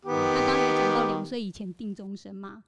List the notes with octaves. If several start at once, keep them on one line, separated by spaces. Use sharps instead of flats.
D#3 B3 G4